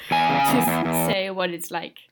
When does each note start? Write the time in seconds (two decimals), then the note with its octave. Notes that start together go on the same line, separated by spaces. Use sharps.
0.11 E2 G#5
0.29 C#3
0.48 E2
0.67 E2
0.85 E2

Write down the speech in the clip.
okay. to say what it's like.